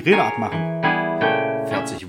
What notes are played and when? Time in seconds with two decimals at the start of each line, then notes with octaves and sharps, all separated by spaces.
0.12 G#4 A#4 C#5 G#5
0.52 E3
0.83 G3 B3 E4 G#4
1.21 A#2 C#3 A3 G5
1.71 C#4 E5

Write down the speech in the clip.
Räder abmachen? Fährt sich